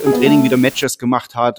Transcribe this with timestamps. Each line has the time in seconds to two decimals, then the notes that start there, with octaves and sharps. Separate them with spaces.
0.06 G#4
0.13 B3
0.19 F#4
0.25 A3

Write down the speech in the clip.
im Training wieder Matches gemacht hat.